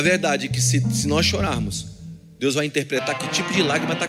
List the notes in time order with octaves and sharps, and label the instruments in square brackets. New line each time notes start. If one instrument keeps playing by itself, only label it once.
[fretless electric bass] G3
B2
G3 A3 A#3 C4
F2 G#3 D4
G1 E2 G2
G#1 E3
[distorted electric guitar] C5 E5
D#3 F3
F3
E2 C#3
B1 E2
F3